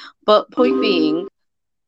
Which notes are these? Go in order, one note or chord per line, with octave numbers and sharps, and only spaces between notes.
D#4
G4
C4
B4